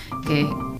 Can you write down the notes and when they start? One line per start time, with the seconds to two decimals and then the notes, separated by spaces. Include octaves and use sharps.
0.12 C3 D6
0.26 A#3 D6
0.41 G3 D6
0.50 C6
0.55 C3 D6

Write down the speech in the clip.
que